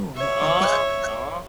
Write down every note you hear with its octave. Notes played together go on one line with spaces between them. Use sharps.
C#5 E5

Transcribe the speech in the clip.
No, no, no.